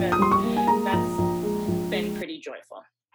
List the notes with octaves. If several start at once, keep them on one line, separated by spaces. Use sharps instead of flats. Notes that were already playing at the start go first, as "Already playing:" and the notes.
Already playing: A#1
D#6
G3 C6
C#6
A#3
G#5
G#3 A#5
A#1
A#1
G#3
A#1
G#3